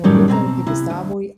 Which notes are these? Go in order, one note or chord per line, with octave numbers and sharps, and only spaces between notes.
F#2 A2 D#3 F#3 G3
B2 C4 G#5 A#5
C3 E4
D2